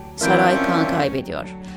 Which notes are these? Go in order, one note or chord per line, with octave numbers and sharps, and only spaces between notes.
E3 C4 D4 F4 A#4 E5 G6 D7
C#4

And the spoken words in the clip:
Saray kan kaybediyor